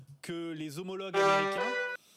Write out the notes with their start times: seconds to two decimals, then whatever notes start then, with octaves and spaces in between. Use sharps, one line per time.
1.14 G3
1.58 B4